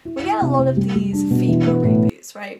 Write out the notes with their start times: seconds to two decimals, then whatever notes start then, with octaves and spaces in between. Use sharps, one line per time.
0.05 E4
0.23 E4
0.42 C3
0.59 C3
0.77 G3
0.95 G3
1.13 D4
1.31 B2
1.48 E3
1.67 B3
1.84 A2